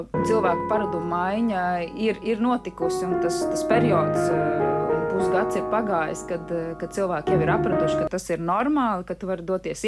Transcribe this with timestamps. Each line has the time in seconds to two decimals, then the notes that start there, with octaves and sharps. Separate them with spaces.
0.14 F#2 F3 G#3 B4
0.44 B4
0.73 G#4
2.82 F#4
3.11 F4
3.41 D#4
3.70 G#2 D#3 G#3 F4
3.93 D#4
4.15 F4
4.31 D#4
4.37 F4
4.60 G#4
4.89 A#4
5.19 F#4
7.27 D#2 D3 G#3 F#4
7.50 F4
7.72 D#4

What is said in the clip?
cilvēku paradumu maiņa ir ir notikusi, un tas, tas periods uh, un pusgads ir pagājis, kad, uh, kad cilvēki jau ir apraduši, ka tas ir normāli, ka tu vari doties